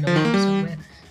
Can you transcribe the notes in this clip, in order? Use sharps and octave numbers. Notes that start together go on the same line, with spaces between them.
F3
D#3
A#3
G3